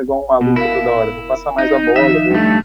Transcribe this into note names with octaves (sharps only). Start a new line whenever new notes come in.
B2
E4 A#4 F5
D#4
D#3 F3 D#4 E5
G2 A3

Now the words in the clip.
igual um maluco toda hora, vou passar mais a bola, vou